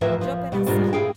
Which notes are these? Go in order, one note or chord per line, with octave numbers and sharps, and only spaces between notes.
E2 A2 F3 A#4 B4 E5
F3
B2 G3 D#4
G#2 B2 G3 D4 F4 A#4
A2 G#4 F5 G5